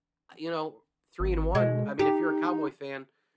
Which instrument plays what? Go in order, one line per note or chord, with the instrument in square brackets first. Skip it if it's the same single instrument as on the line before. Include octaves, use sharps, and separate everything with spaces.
[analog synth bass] G#1
[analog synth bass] B2 [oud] G#3
[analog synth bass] D#4 [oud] G4